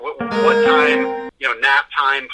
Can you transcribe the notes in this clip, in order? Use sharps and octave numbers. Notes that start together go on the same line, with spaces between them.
A#3
G#3 A#4
A#3
C4
C4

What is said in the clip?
What, what time? You know, nap time.